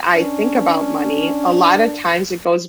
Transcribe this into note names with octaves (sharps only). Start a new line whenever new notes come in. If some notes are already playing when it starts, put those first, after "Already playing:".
C#4 D4